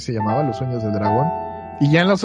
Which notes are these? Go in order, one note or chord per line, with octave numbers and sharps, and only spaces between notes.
A5
E5 G5
F#5 A5